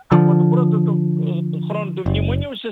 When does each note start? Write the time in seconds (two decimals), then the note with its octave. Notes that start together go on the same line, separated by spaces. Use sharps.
0.12 D3 F3
2.06 F#1